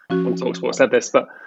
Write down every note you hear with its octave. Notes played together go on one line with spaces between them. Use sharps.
F3 C#4 F#4